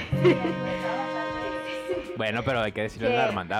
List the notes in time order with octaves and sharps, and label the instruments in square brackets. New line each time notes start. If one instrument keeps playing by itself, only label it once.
[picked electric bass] C#3 F#3 [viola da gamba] D#4 [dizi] C5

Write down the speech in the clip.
Sí, bastante... Bueno, pero hay que decirlo en la que- hermandad.